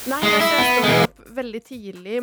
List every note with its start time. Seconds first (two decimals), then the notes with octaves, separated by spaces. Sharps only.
0.23 G#3
0.40 E4
0.58 B3
0.83 E2 G#3